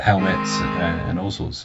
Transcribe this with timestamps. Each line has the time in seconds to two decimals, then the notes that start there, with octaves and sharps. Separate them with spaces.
0.17 D#3 G#3 C4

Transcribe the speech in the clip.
helmets uh, and all sorts.